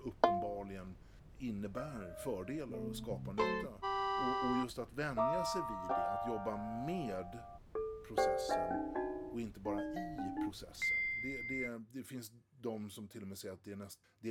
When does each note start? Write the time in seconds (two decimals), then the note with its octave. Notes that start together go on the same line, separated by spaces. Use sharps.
0.24 F4
1.75 D5 D#5 G6
2.69 B2 A3
3.11 C2
3.38 F#3 A3 A4 C5 C6
3.83 G4 B5
5.17 E5 A#5 D6 D#6
5.89 D5 F5 G5
7.75 A4
8.18 G4 A4 C5 D5 G5
8.49 D4 B4 D#5 E5 G#5
8.71 C#4 D#4
8.95 D4 F#4 D#5 A5
9.65 D#4
9.78 D5
9.96 F5
10.18 C#4
10.37 D#4
10.82 C7